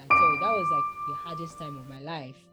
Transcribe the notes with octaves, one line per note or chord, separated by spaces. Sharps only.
D6 D7